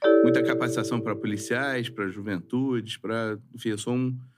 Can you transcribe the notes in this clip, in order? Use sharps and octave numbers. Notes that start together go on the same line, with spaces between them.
E4 G4 A4 C#5 D5